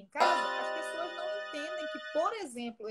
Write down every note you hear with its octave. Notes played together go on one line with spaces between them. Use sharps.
G3 C4 F4 D#5 F#6 A6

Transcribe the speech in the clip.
em casa, as pessoas não entendem que, por exemplo,